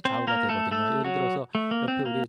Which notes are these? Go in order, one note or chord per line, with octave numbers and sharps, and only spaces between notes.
C4 C5
A#3 A#4
A3 A4
A3 A4
F#3 F#4
A3
A#3
C4
A#3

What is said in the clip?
좌우가 되거든요. 예를 들어서 옆에 우리